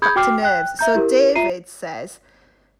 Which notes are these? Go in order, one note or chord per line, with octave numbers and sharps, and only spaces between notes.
G#4 B5 D#6 G6 G#6
F#4 G5 D6 F6 C7
G5 F#6
E5 A#5 G6
E4 G4 A#4
F4 E5 A#5 C7 D#7